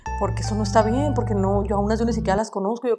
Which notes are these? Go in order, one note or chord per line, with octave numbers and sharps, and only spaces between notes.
B1 A5
A2
B1 G5
G3
B1 F#5
A2
B1
G3
C2
C3
A3
E3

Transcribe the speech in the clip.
porque eso no está bien, porque no, yo aún yo ni siquiera las conozco, yo